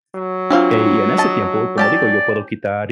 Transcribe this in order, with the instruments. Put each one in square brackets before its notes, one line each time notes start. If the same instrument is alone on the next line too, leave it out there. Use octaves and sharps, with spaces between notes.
[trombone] F#3
[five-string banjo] E3 C4 F5 [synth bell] D4 F4
[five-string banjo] D#5 A5
[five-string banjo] C#4 G4 A5 [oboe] D5 [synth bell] G6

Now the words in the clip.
E, y en ese tiempo, como digo, yo puedo quitar